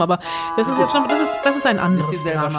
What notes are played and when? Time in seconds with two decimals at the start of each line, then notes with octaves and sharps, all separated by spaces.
0.23 E3
0.72 D#5 A5
1.09 F4 G#4 E5 F5
1.43 C#5 C6